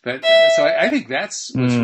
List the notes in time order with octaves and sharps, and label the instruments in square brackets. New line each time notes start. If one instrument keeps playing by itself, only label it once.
[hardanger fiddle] E5